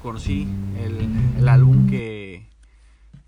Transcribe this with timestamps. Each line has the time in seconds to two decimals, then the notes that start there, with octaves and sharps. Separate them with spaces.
0.17 F2
0.26 G2
1.00 A2
1.18 B2
1.36 C3
1.64 F3
1.73 G3